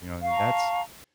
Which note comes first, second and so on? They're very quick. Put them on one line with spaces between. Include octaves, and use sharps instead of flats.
F5 C#6 A#5 A5